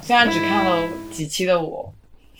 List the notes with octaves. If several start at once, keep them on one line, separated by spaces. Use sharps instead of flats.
G#2 E4